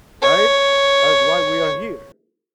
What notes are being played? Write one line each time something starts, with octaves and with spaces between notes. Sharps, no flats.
C#5